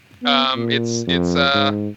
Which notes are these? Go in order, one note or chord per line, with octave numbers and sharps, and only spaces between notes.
B3
A#2
F2
G#2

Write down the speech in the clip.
Um, it's it's uh,